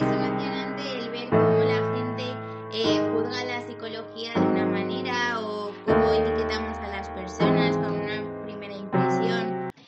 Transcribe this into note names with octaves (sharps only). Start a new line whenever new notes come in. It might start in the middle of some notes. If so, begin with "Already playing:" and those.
Already playing: C2 C3 D#3 G#3 D#4
A2 E3 A3 D#4
G#2 D#3 G#3 D#4
G#2 D#3 F#3 C4
D#2 D#3 A3 D#4
G#2 E3 G#3 C4
C3 F#3 C4